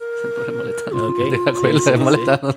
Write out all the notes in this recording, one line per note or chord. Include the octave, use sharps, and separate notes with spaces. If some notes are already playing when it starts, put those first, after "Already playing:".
Already playing: A#4
F4
D#4
F4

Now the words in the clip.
Se pone molestando. Estoy de acuerdo, Sí, sí, es sí. molestando.